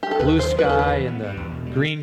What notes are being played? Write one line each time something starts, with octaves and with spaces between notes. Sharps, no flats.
G4
A4
D#2 B4
D#3
C5
F#3
B4
D#2
A4
G2 B4
E3
B3
G2
E2
B2
G3